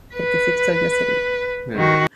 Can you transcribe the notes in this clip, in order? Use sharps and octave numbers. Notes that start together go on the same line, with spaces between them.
B4
D#3 F#4